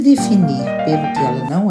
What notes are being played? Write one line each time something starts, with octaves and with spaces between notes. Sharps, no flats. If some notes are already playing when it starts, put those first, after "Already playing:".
A#2 G3 A#3 G5
F5
D5
D#5
F5
G5
G5
D#3 A#3 A5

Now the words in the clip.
definir pelo que ela não